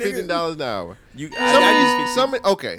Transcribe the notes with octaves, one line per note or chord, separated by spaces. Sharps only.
B3 A#5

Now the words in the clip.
Fifteen dollars an hour. You, I some got of you these, 15. some okay.